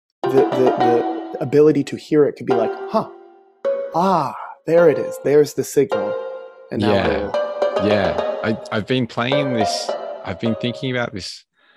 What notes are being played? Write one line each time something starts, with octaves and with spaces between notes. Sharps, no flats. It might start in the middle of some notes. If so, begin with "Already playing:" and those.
F4 G4
E4 F#4
D4 E4
D#4 F4
E4 F#4
F4 G4
B4 C#5
A#4 C5
A#4 C5
B4 C#5
C5 D5
C5 D5
C#5 D#5
C#5 D#5
D5 E5
C#5 D#5
C5 D5
D#5 F5
D5 E5
C#5 D#5